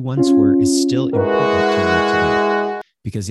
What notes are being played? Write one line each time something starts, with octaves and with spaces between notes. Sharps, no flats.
C#4 F4
G#3 E4 F#4 A#4 B4